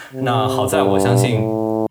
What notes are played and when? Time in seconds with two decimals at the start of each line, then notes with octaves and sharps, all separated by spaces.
0.13 C3
0.71 G2
1.29 A2